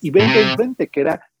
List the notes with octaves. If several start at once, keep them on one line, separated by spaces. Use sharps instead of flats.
A2
C3